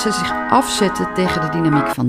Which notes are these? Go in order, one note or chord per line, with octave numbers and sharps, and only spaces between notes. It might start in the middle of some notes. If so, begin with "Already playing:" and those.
Already playing: G#3 B3 D#4 G#5 B5
G#3 D#4
G#3 D#4
G#3 B3 D#4
G#3 C#4 E4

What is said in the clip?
ze zich afzetten tegen de dynamiek van